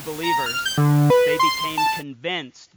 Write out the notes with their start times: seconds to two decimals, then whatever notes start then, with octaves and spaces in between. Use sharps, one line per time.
0.23 A#5
0.46 F6
0.66 G6
0.78 D3
1.10 B4
1.39 C6
1.78 A5